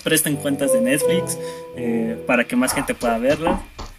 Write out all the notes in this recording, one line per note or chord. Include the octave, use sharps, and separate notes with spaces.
G2 D3
C5
F2 C3 E3 B4
E2 B2
B4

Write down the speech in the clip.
Presten cuentas de Netflix eh, para que más gente pueda verla.